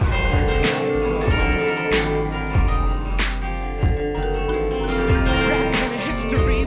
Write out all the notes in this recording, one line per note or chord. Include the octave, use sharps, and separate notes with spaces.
G3 C5
D3
C3 C5
A3
D4
G3
F2 A4
A#4
D3 A4
A#4
F2 A4
A#4
F2 A4
A2 G4
A2
D3 A#4
G3 D5
D#3 D#5
D#3
G3
C3
F3 G4
D3
D3
D3
D#3
A3
F3
C4
F2 F4
G4
C3 F4
A2 C5
A#4
C4 C5
G3
C3
A#2 D5
A3
F3 D#5